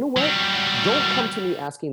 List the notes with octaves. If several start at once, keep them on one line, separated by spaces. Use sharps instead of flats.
F#3 G3